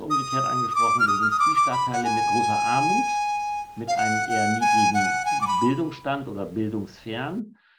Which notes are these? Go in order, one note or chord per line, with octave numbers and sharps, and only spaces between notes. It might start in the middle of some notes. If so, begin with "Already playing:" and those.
D#6
D#6
D6
F6
D#6
F6
D#6
D6
D6
B5
F#5
G#5
F5
F#5
F#5
G#5
F#5
G#5
D6
B5